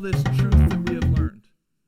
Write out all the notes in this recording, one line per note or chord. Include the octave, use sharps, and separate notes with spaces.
C#3
C3
G3
D2
F3
B3
E1
D#2